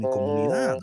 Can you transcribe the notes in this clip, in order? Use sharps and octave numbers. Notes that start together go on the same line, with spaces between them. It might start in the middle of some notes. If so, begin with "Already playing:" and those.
C3
D3
C3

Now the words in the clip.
mi comunidad,